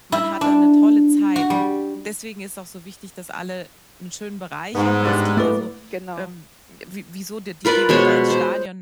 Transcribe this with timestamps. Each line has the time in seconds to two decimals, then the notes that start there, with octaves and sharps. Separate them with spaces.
0.12 E4
0.41 D4
1.36 F#4
1.50 G3
4.75 G#2 B3
5.05 G2 D5 F#5
5.37 A2 A3 B4 D5
7.65 F4 A#4 B4 D5
7.89 B2 G#3 C5 C#5
8.30 C5